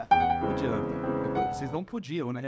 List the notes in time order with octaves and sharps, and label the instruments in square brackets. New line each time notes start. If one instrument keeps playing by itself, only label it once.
[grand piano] E2 [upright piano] G5
[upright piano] F#5
G5
[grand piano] C#3 E3 G#3 C4
E2
C#3 E3 G#3 C4
[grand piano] E1 [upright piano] F#5